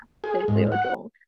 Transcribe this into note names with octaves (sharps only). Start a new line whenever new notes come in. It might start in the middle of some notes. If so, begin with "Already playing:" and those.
G#4
G#2
F#5